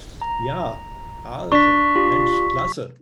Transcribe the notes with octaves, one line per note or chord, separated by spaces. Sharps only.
A#5
D4 C#6 B6
F4 G4